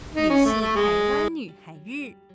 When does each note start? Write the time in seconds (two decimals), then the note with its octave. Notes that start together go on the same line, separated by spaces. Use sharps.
0.15 D#4
0.30 C#4
0.45 A3
0.61 A3
0.76 G#3